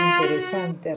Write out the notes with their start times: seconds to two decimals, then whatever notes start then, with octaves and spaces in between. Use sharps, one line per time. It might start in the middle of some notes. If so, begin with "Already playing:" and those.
Already playing: F4
0.23 F#4